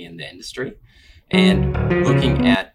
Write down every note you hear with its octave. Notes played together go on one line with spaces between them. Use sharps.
F#3
C#2
D1
F3
C#3
C#2
B3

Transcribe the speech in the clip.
in the industry and looking at